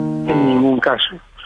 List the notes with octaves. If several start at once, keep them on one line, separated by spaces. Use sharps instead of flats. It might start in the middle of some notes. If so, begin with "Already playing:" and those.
Already playing: D#3 A#3 D#4
G2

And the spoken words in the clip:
en ningún caso.